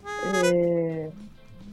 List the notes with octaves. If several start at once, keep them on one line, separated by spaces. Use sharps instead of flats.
G#4
G#4
B4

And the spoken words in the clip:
Eh,